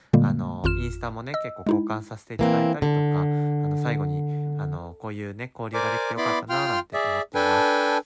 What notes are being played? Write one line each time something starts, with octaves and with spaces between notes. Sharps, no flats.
A#2 D3 G3 G#3 A#3
G#1 F2 F4 F6 E7
D#5 E6
G#3 D#4 E4
E3 A#3 C4
D3
A#4 C5 D5 G#5 D6
B3 E4 D5 B5 C6 D6
F4 G5 C6 F6
G#4 D5 E5
D4 A4 B4 G5 G#5